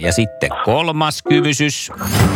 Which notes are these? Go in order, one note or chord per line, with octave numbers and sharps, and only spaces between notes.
C5 E5
F4 G#4 C5 F#5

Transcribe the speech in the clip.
Ja sitten kolmas kysymys.